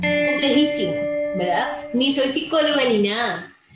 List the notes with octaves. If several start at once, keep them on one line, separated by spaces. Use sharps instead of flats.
D4 D5 C7